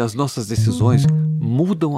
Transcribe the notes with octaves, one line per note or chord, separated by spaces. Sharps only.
A2
B3
A2
C#3
D#3